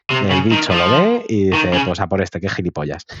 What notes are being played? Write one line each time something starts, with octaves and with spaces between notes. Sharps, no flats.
C3
C#3
D#3
F3
D#3
C#3